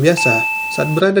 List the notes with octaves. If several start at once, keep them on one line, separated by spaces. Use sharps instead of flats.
A5 E7